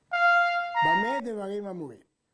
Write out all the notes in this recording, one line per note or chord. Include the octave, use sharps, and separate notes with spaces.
F5
A#5